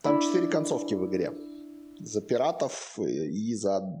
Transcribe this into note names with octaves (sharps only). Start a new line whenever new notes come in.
D4 E4 B5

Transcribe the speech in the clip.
Там четыре концовки в игре. За пиратов и за